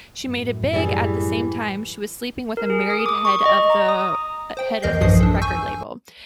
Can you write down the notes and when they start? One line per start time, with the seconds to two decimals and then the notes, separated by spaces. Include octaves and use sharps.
0.19 F#2 A2
0.73 E3 G3 G#4
2.57 A#4
2.70 G#4
2.90 D#6
3.06 D6
3.25 C#6
3.46 D#5
3.70 A#5
3.89 D#6
4.57 C5 G5
4.82 E2 E3 A#4 D#5 G6 C7
5.01 B1 G2 E3 F3 D#6 C7
5.21 D4 A4
5.42 G#5 C#6 E6 G6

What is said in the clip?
She made it big at the same time she was sleeping with a married head of the head of this record label.